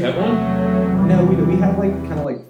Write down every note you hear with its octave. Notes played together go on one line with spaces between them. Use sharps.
E2 C3 F#3 A3
E3 G3
E3
E3